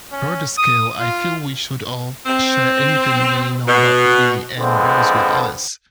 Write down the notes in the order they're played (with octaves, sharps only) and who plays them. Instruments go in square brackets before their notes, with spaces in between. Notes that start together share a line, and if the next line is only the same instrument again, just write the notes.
[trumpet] C#4
D#6
F4
[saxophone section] C4
B2
[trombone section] D3 F3 G#3 B3 C4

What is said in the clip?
broader scale, I feel we should all share anything we know about Ruby and Rails with others.